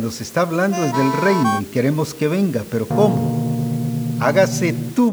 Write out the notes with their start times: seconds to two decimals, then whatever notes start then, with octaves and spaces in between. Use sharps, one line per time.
0.72 F4
0.93 A3 B5
1.44 G5 C#6
2.90 B2 D3 D#3 A#3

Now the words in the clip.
nos está hablando es del reino y queremos que venga, pero ¿cómo? Hágase tu